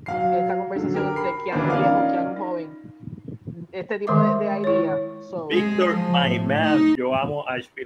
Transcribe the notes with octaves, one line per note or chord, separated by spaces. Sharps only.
F#3 F5 C7
D3 F#3
G4 A#4
B5 C7
E3 A#3 B3 C#4 D4 E4
C#4 D#4 F4 A#4 D5 F5
D#4
D#3 G#3 A#4 E5 D6
E4 C#5
G#3
F3
A2
D#4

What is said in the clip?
esta conversación entre Keanu viejo, Keanu joven este tipo de, de idea. So, Victor, my man, yo amo a H.P.